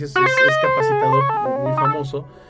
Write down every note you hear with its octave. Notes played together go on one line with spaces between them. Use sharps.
F#4
C5
C5
D#5
C5
A4
G#4
A4
C5
C#5
A4
G#4
C4
C#4
D#4
D#4
A4